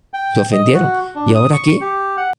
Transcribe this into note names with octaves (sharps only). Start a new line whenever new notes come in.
G5
D#5
F#4
D4
D#6
C#6
G4
F#5